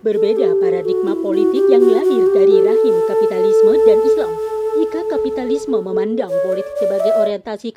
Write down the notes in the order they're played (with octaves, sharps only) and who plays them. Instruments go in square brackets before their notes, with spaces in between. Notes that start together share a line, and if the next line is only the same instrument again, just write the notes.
[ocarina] A4
G4
A4
F#4
E4
F#4
G4
F#4
F#4
G4
A4
C#5
D5
D5
E5